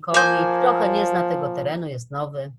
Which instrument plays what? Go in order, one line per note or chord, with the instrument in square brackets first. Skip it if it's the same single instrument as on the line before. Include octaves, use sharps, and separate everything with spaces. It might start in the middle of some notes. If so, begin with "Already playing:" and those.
[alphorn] F3 [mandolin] A#3 G#5 G6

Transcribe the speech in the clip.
Trochę nie zna tego terenu, jest nowy.